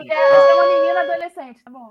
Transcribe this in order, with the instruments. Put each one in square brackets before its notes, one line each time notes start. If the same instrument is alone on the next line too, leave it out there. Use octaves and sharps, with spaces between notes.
[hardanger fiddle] C#5